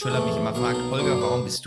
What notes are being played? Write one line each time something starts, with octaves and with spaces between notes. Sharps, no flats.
G#4
F2 C#3 E3 A3 A4
B1 B2 F#3 A#3 A#4
A4
A#4
F#2 D3 F#3 A#3 D4 C5
B4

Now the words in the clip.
Schöller mich immer fragt, Holger, warum bist